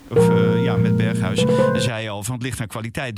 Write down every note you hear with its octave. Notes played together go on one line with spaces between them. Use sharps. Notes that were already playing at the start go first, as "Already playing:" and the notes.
A#2 F3 G#3 A#4
A#2 F3 G#3
C#3 F#3 A3 B4
B4
C5